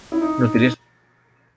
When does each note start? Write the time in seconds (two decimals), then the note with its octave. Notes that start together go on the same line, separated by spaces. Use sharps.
0.12 E4
0.21 D#4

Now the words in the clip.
nutrir.